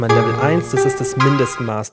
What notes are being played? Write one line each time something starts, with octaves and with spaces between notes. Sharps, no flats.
A#2 G#4 D6 G#6 C7 D7
G4
C6 D#6 F6 G#6 B6 D7